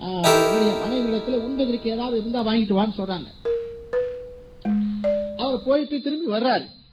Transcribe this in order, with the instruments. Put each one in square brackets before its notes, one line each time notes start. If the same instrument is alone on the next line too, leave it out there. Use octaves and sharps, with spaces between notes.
[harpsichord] D#4 E4 G4 A4 A#4 C5
[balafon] A#4
B4
G#3
D5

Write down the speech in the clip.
என்னுடைய மனைவிடத்துல உண்பதற்கு ஏதாவது இருந்தா வாங்கிட்டு வான்னு சொல்றாங்க. அவர் போயிட்டு திரும்பி வர்றாரு.